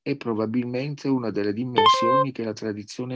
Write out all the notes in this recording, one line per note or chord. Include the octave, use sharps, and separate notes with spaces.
A4
C6
C5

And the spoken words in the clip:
è probabilmente una delle dimensioni che la tradizione